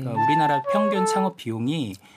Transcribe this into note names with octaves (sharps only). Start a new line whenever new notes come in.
A5
C#5
A4